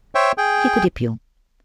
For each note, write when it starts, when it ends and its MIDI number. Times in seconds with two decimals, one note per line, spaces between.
0.15 0.32 72
0.15 0.32 73
0.15 0.32 76
0.15 0.32 79
0.38 0.84 68
0.38 0.84 79